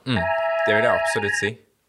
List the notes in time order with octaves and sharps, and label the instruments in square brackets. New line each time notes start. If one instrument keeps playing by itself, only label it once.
[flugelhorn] E5 [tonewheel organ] G#5 A#5